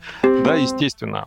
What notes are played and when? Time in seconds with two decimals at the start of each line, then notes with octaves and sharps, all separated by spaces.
0.23 C4 G4
0.46 C4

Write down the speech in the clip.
да, естественно.